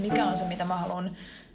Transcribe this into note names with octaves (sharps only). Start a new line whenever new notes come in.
E3 A3 D4 A4 F#5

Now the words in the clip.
mikä on se, mitä mä haluan